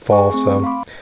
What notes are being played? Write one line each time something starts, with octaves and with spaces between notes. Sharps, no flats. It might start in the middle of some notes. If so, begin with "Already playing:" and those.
G#4 C5 G#5 C#6
A3 C4 C#6
F5 B5 C6 D6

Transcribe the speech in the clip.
fall, so